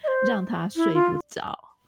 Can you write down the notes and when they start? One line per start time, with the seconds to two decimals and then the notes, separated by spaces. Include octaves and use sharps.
0.04 D#5
0.08 C5
0.76 E4
0.94 F4